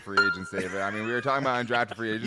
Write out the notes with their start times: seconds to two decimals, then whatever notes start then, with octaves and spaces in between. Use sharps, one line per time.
0.17 F6